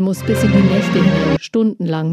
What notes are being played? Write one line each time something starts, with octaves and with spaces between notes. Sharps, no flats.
F2 C3 G3 C5
C#3 F3 A#3 C#5
D#2 D#3 G3 C#4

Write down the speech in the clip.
muss bis in die Nächte hinein stundenlang